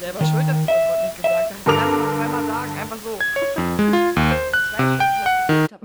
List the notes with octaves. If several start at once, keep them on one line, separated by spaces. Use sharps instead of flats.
D#3
E5
E5
G2 D3 A4 A#4 D6 F7
G#6
C#5
F2
G#3
F4
D#2
C5
F#6
C3
G5
F#5
D#3